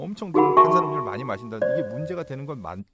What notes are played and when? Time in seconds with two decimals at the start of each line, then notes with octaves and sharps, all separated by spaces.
0.34 D#4 F#4 G#4 A#4 F#5 B5
0.57 F#4 E5 G#5 A5 C#6
1.62 C5 D5